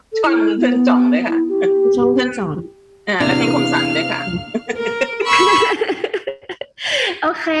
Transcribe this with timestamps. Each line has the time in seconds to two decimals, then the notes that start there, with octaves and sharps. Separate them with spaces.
0.12 A4
0.25 E4
0.56 B3
1.27 E4
1.48 G4
3.20 E2 C3 D4 F5 F6
4.78 A#4
5.25 B5 C#6 E6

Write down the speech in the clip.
ช่องเพื่อนจ่องด้วยค่ะช่องเพื่อนจ่องอ่าและพี่คมสันด้วยค่ะโอเค